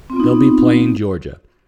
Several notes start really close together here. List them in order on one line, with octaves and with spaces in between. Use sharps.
C4 F4 B3 D#4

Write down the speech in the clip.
they'll be playing Georgia.